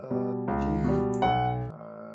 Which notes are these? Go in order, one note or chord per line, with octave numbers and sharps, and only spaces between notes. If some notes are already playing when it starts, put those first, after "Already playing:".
B2 G3
C#2
B2 G3
B1 F#5